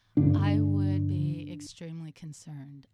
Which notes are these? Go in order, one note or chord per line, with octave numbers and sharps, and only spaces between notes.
G2 D3 D4